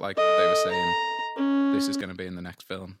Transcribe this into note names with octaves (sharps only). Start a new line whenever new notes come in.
A4 D#5
A#5
C#4